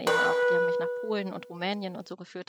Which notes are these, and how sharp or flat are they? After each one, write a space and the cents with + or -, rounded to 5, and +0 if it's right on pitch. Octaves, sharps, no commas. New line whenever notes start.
B4 -15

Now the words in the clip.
eben auch, die haben mich nach Polen und Rumänien und so geführt.